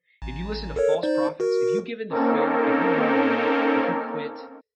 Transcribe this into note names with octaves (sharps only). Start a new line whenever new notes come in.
A1
A4 A#4 C#5
D#4 C5 D5
F#4 A#4
A#3 C4 C#4 D#4 A4 A#4